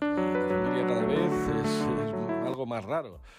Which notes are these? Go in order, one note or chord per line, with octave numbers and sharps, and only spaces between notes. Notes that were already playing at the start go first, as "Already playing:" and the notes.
D4
F#3
B4
F#3
D4
F#3
A3
D3
F#4
D3
A3
D3
A3
F#3
E4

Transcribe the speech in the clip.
Eh, la familia cada vez es, algo más raro.